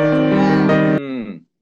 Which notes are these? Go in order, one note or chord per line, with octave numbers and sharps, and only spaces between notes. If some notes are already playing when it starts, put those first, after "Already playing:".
Already playing: D#3 D5
C4
G3
D#3
D#3 D#5